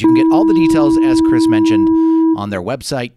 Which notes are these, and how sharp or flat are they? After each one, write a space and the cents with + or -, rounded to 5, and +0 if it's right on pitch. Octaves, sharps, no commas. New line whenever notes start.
E4 -30